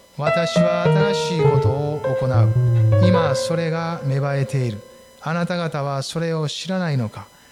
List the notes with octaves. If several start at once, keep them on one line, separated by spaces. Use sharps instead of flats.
E5
F3 D#5
D#3 A#4
A#4
G#4
C#3 A4
C3
G#2
C5
A2
B2
A#2
A2
G#2 C#5
C5
B4
C5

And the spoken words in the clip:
私は新しいことを行う。今それが芽生えている。あなた方はそれを知らないのか。